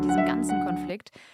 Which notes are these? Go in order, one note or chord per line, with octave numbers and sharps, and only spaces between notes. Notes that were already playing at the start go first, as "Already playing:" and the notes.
Already playing: D2 D3 F#3
F#5
E5
F#5